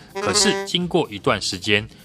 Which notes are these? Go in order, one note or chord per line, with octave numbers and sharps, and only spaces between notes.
G3
G#3
F#3
G#3
G3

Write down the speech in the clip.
可是经过一段时间，